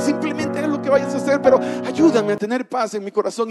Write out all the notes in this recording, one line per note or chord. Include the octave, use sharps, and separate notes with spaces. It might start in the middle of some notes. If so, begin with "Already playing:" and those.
Already playing: A#2 F#3 C#4 B4 D#5
A#2 F#3 C#4
B2 F#3 C#4
B2 F#3 C#4 D#5 F#5
D#3 G#3 D#4